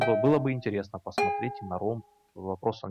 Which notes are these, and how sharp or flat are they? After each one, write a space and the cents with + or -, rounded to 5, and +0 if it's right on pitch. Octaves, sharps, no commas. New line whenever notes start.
E5 -40 G5 -20
G#4 +0 G5 +45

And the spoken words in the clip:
было, было бы интересно посмотреть и на Ром вопросов